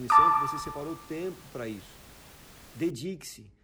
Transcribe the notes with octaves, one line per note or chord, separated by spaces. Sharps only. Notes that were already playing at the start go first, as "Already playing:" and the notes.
A5 D6